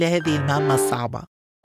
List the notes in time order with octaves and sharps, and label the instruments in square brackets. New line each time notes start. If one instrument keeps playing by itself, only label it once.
[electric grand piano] G1 G6
[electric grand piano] D3 F4 [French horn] G4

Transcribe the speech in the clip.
لهذه المهمة الصعبة؟